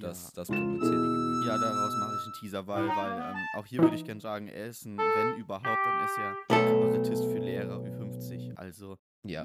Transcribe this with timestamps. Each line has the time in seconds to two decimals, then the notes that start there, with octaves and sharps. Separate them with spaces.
0.49 C#2 F4 E7
0.81 B2 E4 G#4 E6
2.74 A2
2.87 D#4
3.02 A#3
3.17 B3
3.34 A5
3.79 E3 D#4
4.99 A4
5.65 G4
6.50 B1 A3 A4